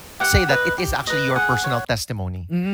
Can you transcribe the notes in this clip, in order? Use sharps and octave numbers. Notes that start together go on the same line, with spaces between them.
G4 F#5
B4 D#5
G4
B4 D#5
G#4 F#5
C#5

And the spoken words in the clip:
say that it is actually your personal testimony.